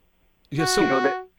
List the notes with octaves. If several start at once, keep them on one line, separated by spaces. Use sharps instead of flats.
F#4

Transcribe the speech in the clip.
yeah. So you know that.